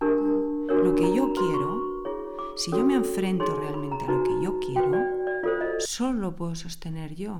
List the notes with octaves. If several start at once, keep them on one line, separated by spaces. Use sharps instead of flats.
D4 G4 A#4 A5
D4 F#4 A#4 C#5
A#5
B5
F#4 B4 C6
C#6
E4 G#4 C#5
D6
C#4 F#4 A4 C#5
D#4 G#4 C#5 C6
B5
A#5
D#4 F#4 B4 A5
F#4 B4 G5
D5
D5
F4 A4 C5 D5
D#5